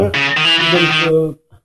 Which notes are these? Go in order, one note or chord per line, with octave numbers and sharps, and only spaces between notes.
C#3
D#3
E3
E3
D#3
D#3